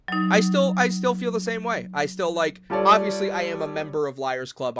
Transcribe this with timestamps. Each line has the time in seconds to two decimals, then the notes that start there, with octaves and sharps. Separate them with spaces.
0.08 F#3 D#4
2.70 G3 F4 G4 A4 C#5 D5